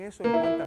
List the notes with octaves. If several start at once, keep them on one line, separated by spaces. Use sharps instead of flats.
A#3
E4
E4